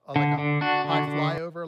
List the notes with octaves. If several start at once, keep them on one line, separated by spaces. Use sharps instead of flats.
D3
D3
D4 F#4
D3
D3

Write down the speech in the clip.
a like a high flyover